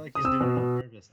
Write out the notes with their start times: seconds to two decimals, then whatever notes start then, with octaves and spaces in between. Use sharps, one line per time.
0.15 D#6
0.24 C4 E6
0.41 B2
0.57 B2